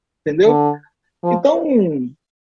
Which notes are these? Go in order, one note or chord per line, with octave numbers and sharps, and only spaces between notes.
D3
F3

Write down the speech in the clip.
entendeu? Então,